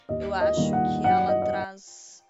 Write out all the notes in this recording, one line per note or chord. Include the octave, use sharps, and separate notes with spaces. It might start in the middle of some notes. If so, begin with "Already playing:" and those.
D#2 D#5
D#5
D#3 G3 A#3
F#5
F#2 F#5
D#5
D#5